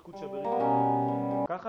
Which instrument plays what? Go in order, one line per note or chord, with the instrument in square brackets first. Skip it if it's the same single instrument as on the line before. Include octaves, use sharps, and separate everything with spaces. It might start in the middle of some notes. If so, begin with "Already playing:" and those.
[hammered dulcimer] G3
G3
A#3
B3
B2 C#4
B2
G3
G3